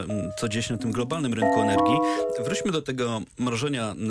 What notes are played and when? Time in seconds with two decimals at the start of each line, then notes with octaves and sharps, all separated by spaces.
0.10 D#5
0.80 C4
1.42 C#4 B4 E5 F5 A5 A#6
1.74 D#4 B4 F5 B5 C#6
2.16 G#4 B4 E5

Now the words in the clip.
co dzieje się na tym globalnym rynku energii. Wróćmy do tego mrożenia